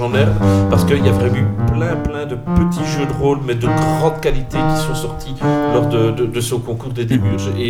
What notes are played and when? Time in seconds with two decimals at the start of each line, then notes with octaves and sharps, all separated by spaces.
0.11 G#2
0.41 G2
0.69 F2
0.99 G2
1.30 G#2
1.58 A#2
1.88 D3
2.46 F3
2.77 D#3
3.64 D#3
4.53 D#3
5.41 D3
7.18 G2